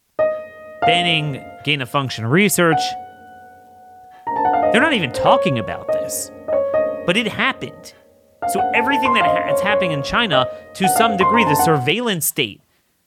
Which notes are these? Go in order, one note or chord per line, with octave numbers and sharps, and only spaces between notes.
D#5
F5
F#5
A#5
A5
F#5
F5
D#5
C5
C#5
D#5
D#5
C#5
D#5
F5
F#5
A5
A5
C6
F5
D#5
C#5
C#5
D#5
F#5
F5
C6
A#5
A5
F#5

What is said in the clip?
Banning gain of function research. They're not even talking about this but it happened. So everything that ha- that's happening in China, to some degree, the surveillance state,